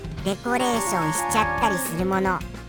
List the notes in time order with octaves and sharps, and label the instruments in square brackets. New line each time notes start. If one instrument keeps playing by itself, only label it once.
[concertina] D4 C#5 A#5
[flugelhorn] G#5